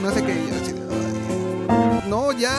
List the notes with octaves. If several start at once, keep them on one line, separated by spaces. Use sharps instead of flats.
A2 C4
F#3
A2
F#3
A2 A#3